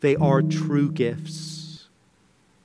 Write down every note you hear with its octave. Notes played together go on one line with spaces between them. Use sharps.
D#3 F#3 E4